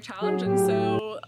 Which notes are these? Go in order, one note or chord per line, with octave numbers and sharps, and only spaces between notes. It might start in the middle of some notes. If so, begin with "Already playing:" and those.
F#3 G#4
A2 G4
A2